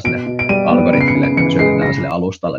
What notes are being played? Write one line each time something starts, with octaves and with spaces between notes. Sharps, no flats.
B2 D7
B2
D7
G3 D#7
B3
C#3 D7
C7
C#7
C#3
D7
E3 C#7
G#3 C7
C#3 A#6